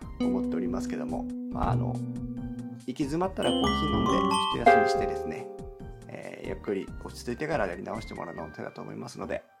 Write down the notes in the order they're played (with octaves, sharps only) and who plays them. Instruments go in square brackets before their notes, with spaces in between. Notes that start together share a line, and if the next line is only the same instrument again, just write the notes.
[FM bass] B3
[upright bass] B2 A#3
[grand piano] B3 C4 F4 [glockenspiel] F#7 G7
[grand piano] C#2 [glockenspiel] D6 B6
[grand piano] B1 A2
[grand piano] F#3 G3 C#4 [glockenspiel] C6 C#6
[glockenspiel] A5 C6 G7 [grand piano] D#7
[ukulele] G4 G#4 C5 F5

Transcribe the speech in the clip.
思っておりますけども、まあ、あの、行き詰まったらコーヒー飲んで一休みしてですね、えーゆっくり落ち着いてからやり直してもらうのも手だと思いますので、